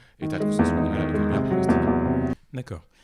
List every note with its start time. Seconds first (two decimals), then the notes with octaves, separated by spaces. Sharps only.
0.22 D#3
0.40 G#3
0.59 E2
0.77 D#4
0.96 D#3
1.14 G#3
1.32 C3
1.50 F#3
1.69 E2
1.87 E2
2.06 C3